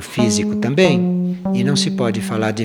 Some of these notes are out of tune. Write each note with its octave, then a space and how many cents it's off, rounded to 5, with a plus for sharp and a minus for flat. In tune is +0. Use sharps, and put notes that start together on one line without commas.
G#3 +15
F3 +45
G3 -30